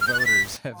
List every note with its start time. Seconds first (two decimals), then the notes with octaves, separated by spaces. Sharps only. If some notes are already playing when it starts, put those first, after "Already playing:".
0.01 F6
0.07 G6
0.13 F#6
0.20 A6
0.26 B6